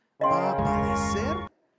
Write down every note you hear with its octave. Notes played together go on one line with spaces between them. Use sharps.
C#3 A#4 D#5 F5 G5 C6
F#1 D#2 G#3 F4 A#4 C#6